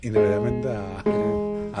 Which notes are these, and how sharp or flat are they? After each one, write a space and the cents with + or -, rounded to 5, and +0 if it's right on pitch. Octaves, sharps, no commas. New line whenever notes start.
G#3 +15
G#3 -5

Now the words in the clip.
individualmente a, Claro. a